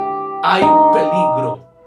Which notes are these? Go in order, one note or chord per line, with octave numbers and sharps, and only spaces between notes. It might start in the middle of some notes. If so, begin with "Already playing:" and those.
Already playing: G4
D#4